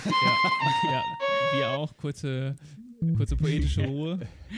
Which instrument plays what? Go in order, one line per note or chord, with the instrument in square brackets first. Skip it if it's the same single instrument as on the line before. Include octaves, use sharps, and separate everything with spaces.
[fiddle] C6
A#5
C#5
[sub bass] E3
A2
A#1
D#3
C#2
G2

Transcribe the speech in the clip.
Ja, ja, wir auch. Kurze, kurze poetische Ruhe.